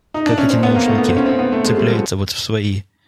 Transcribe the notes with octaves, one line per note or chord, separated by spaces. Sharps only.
D#4
D4
C#4
C4
B3
A#3
A3
B3
C4
C#4
C4
B3
A3
G#3
G3
F3